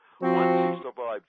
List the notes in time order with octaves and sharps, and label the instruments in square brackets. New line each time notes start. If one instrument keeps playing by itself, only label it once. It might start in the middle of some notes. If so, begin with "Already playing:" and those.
[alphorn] F3 [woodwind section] C4 F#4